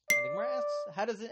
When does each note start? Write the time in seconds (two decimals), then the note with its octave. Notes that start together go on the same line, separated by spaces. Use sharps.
0.10 D5 C7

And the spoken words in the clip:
And the Gemara asks, how does it?